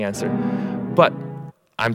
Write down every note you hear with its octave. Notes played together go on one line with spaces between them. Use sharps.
B2 D#3 G3 G#3 A#3 B3
C#3 E3